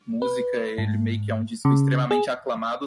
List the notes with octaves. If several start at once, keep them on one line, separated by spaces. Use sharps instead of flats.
B4
G#2
C#3
G#4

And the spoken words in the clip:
música ele meio que é um disco extremamente aclamado,